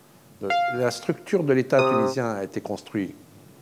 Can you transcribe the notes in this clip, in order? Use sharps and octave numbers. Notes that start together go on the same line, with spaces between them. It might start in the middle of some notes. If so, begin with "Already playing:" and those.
F5
C3 D#6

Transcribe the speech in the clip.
de la structure de l'État tunisien a été construite